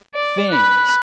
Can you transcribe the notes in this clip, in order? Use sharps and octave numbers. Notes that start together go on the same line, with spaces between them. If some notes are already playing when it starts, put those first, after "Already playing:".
D5
B5 F#6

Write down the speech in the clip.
things.